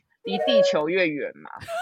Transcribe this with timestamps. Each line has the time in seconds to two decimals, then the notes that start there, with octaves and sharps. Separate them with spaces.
0.25 A#4
0.32 F#5
0.39 D#5
0.46 C#5